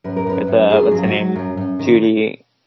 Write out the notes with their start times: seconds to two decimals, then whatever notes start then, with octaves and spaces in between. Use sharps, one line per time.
0.04 F#2 B4
0.16 A#4
0.27 F#2 B4
0.48 F#2
0.70 F#2 G#4
0.91 F#3
0.99 F4
1.03 F#4
1.14 F#3
1.35 F#2
1.57 F#2
1.79 D#3